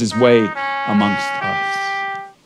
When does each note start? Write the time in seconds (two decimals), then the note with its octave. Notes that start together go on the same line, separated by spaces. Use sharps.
0.12 D#4
0.55 C#4
0.98 C#4
1.41 G4